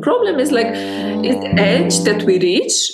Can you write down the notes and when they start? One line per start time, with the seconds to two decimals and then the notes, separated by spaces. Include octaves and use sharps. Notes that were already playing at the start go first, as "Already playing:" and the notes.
0.19 G2
1.52 F3 G3 C4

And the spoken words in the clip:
Problem is like mm. is the edge that we reach